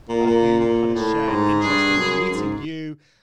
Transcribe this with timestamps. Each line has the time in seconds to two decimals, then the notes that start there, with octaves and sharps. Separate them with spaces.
0.09 A#2
0.26 A#2
0.60 A#2
0.94 A2
1.28 G#2
1.62 G2 G#4
1.96 F#2
2.31 G#2